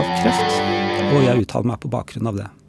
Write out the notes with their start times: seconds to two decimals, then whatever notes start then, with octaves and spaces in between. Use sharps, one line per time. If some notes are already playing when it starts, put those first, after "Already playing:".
Already playing: F2 F4 C#5
0.09 F#5
0.28 F#2
0.38 G2 A4
0.68 F4
0.97 C#5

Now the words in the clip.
av kreft, og jeg uttaler meg på bakgrunn av det.